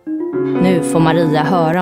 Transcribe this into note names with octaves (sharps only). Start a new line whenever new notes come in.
D#4
F4
C#3 F#4
B3
C#3
F3
B3
B3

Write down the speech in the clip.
Nu får Maria höra